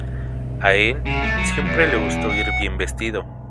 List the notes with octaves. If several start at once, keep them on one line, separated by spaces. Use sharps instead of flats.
C#3
A3
F#3
E2
E2
F#5